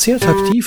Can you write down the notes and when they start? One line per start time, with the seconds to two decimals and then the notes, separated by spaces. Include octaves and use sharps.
0.22 G3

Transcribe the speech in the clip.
sehr attraktiv